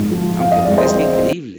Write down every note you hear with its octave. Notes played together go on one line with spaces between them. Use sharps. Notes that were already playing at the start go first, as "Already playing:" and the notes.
Already playing: G#2 F3 G#3
F3
C4 F5
D#5
G#3 D5
C5 D#5
C4